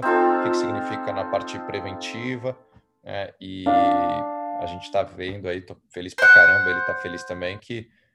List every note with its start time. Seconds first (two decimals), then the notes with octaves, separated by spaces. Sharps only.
0.02 C4 D#4 F4 A4
3.66 D4 F5
6.18 C5 F#5